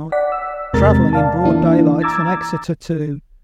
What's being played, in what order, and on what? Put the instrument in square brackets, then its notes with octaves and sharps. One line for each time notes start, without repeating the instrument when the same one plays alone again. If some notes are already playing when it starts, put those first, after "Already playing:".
[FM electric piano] D5 F#5 B6
E6
E2 C3 G#3 A#4 A6
D5 F5 A5
E3 A#3 D4 E4
A#5 D6 E6 G#6 A6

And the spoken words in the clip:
I was travelling in broad daylight from Exeter to